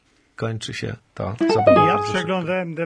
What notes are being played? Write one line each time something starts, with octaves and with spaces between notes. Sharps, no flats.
E4
A4
F#5
D#5
G#4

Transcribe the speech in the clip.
kończy się ta zabawa. Ja przeglądałem szybko.